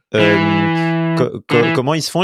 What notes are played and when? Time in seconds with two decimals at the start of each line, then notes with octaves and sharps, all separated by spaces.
0.19 E3
1.51 D3
1.63 E3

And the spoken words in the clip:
Euh, comment ils se font?